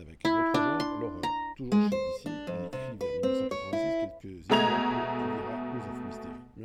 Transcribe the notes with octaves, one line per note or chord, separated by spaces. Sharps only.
E4
D4
C6
A#5
G#3
C5
D4
F2
C3
B4
C4
C#5
E4
B2 G#3 A3 A#5 G#6 F7